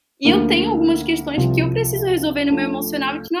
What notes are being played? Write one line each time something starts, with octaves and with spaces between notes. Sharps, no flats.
D2 D3 F3 A#3
C2 C3 F3
F3 A3 D4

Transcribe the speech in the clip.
e eu tenho algumas questões que eu preciso resolver no meu emocional e que não